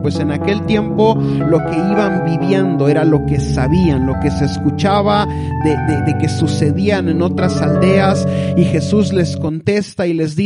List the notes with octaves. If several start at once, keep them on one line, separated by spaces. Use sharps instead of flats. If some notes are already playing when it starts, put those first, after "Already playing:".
Already playing: F#2 E3 E5
E3
E3
C#2
C#2
C#3
E3 E5
F#5
E3
G5
E3
G5
C#3
C#3
C#3
D3 G5
D2
D2
F#2 A5
G5
E3
G5
F#2 E5
F#5
D3 G5
D3
D3
E2 A5
B2
A5
B2 G5
F#5
G5
G2 F#5
D3
G2
F#2
F#2
D3
C#3 E5
D5
F#2
C#5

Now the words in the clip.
pues en aquel tiempo lo que iban viviendo era lo que sabían, lo que se escuchaba de, de, de que sucedían en otras aldeas y Jesús les contesta y les dice,